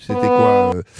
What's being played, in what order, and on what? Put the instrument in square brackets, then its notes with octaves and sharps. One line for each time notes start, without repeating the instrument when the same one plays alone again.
[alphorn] B3